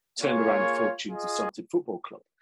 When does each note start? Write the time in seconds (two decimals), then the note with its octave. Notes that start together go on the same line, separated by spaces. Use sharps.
0.21 A#3 F4 G#4 C#5
1.08 F4 G#4 D#5